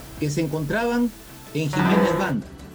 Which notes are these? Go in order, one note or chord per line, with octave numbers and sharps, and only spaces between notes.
F#3
F2
F#2
E3
F3